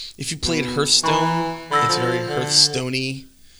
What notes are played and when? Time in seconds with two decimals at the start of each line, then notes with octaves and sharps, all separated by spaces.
0.43 B2
1.04 E3 A#5 B5 C#6
1.71 D3 B5 E6 A#6
1.89 F3
2.26 D3